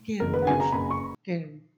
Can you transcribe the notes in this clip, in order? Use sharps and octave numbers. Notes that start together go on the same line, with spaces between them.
F#1 A#4
B4
F#5
F#2 C#3 G#5
A#5
F#1 B5
C#6